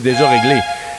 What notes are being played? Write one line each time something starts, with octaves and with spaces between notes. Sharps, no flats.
F5 G#5